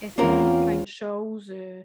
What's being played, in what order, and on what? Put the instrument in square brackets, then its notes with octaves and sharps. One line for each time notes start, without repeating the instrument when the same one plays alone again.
[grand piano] E2 C#4 [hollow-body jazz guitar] A#3 C4 A#4 [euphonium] F4